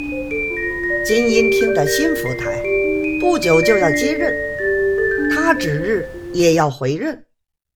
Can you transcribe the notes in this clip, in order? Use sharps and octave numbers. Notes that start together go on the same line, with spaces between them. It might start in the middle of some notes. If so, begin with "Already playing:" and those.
Already playing: D4 D#7
C5
A4 D7
F4
A#6
F4
A#6
D5
A#4 D7
G4
D7
G4
G6
D5
A#4 A#6
F4
F4 C7
D5
G4 D7
D#4
D#4 D#7
D5
F4 D7
D5 A#6
C7
D4 A#6
C7
A4
D5 A#6
D5
G4 A6
G4
A4 A6
G6
D4
A6
D4
C5
C5
C5
F4
F4